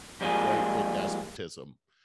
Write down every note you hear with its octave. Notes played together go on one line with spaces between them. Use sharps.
F3 G3 G#3 A#3 F4 G#4